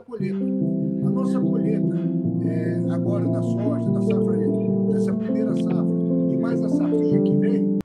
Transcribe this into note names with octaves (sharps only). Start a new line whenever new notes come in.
G3
C4
E3
E3
G3
C4
E3
E3
F3
C4
A#2
E4
F3
C4
A#2
E4
A#3
E4
G3
A4
A#3
E4
G3
A4
A3
C4
F3
F3
A3
C4
F3
F3
D4
A4
G3
G3
D4